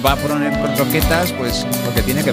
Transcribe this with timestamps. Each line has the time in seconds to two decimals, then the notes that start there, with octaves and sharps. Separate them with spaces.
0.15 D3 A3 C#4 D5
0.45 E5
0.74 C#3 F#3 B3 D4
1.04 D5
1.34 C#3 G3 B3 E5
1.63 D5
1.93 B2 G3 D4 C#5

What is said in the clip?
va a poner croquetas, pues porque tiene que